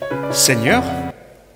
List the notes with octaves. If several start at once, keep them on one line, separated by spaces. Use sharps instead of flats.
C#5
C#3 B4
D5
C#3 C#5
C#3 D5
F2 F#5
F#5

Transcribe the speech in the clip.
Seigneur,